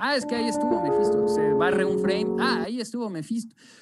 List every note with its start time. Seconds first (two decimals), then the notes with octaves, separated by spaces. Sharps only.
0.21 D4
0.37 D4
0.54 D4
0.71 F4
0.88 G#4
1.05 A3
1.22 A3
1.38 G#4
1.55 C#4
1.73 F#3
1.89 F#3
2.05 F#3
2.23 A#3
2.39 A#3